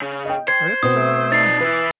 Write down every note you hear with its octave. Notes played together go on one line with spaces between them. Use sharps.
C#3
D#5 G5
C5 G#6 C7
B2 B3 C4 D#6
D#4 D5 A6 C7
E3 E4 B4